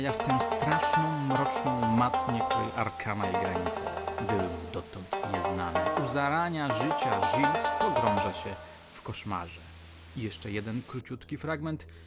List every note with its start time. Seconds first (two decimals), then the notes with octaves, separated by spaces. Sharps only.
0.09 A3
0.20 A#3
0.30 C4
0.40 A#3
0.52 A3
0.62 A#3
0.72 D4
0.83 D4
0.93 D4
1.30 C4
1.35 D4
1.45 C4
1.56 A#3
1.66 D4
1.82 D4
1.98 D4
2.14 C4
2.29 A#3
2.40 C4
2.51 C4
3.23 A#3
3.34 A#3
3.45 A3
3.55 A3
3.66 A3
3.77 G3
3.87 F3
3.97 G3
4.08 G3
4.18 G3
4.29 A#3
4.39 A3
5.13 G3
5.23 F3
5.34 F3
5.45 G3
5.75 D#3
5.86 D#3
5.97 D3
6.70 D#3
6.80 F3
6.91 D4
7.02 C4
7.12 A#3
7.22 D4
7.33 D#4
7.43 D4
7.55 A#3
7.64 D4
7.80 D4
7.96 D#4
8.07 D#4
8.17 D4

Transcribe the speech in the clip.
jaw tę straszną, mroczną matnię, której arkana i granice były mu dotąd nieznane. U zarania życia Gilles pogrąża się w koszmarze. I jeszcze jeden króciutki fragment